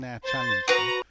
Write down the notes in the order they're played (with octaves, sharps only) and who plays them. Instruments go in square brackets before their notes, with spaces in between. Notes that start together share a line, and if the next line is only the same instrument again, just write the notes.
[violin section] C5 A6
[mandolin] F#4 B4 [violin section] A#5 A#6